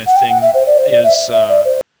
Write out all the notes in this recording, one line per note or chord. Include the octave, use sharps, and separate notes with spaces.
F#5
G5
F#5
E5
C5
D5
C5
D5
E5
E5
D5
C5